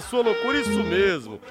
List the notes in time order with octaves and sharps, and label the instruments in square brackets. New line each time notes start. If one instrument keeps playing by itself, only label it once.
[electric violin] A#4
[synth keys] F2 G#3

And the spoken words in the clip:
sua loucura, isso mesmo.